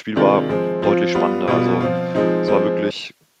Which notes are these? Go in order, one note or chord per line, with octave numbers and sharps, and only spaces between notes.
C3 D#3 G#3 D4 F4
F3 G#3 C4
F3 C4 F4
G3 B3 F4
B2 G3 B3 F4
F3 C4 F4
F3 G#3 C4 D#4
F3 G#3 C4